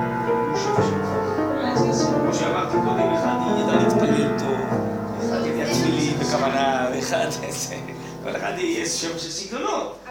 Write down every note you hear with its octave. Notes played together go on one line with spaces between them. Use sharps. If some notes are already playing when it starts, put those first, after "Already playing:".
Already playing: C2 A#2 F3 B4
A#4
G4
G#4
G#1 G2 D#3 A4
A4
G#4
D#4
C#4
B3
F1 D#2 D3 F3 A#3
A3
D#4
D4
D#4
C2 A#2 F3 F4
F#4
E4
E4
B3
G#3
B1 A#2 F3 G#3
A3
A3
A3
A3
A#1 G#2 D#3
A#3
E2 C3 F3
B3